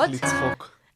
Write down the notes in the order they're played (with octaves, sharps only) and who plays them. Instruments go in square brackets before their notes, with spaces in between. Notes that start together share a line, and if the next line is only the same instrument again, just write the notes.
[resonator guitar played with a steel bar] F2 C#4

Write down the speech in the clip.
הולך לצחוק.